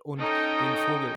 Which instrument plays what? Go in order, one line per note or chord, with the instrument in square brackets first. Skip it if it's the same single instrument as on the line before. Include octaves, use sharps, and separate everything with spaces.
[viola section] C#4 D#4 A4 D#5 G5